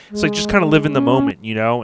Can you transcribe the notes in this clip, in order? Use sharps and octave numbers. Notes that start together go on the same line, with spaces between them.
G#3
C#4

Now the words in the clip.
It's like just kind of live in the moment, you know.